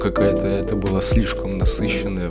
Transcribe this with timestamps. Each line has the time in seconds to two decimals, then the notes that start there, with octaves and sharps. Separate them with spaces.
0.16 A1 A2 G3 B3 D4 D5
1.79 B1 A2 G3 B4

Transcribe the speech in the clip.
какая-то это была слишком насыщенная.